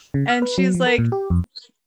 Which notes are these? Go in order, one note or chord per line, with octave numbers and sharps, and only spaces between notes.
C#3
F6
B4
F#3
F3
A#4
A#2
G4
F2